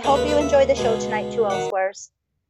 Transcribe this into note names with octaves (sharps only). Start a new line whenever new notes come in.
D#2 C#3 G#3 C#4 G#5
B4
B4
E5
C#2 B2 G#3 G#5
D#3 F#3 F#5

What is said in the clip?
hope you enjoy the show tonight too, Elsewheres.